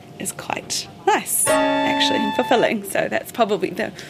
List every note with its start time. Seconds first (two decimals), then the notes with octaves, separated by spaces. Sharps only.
1.47 C#4 D#5 A5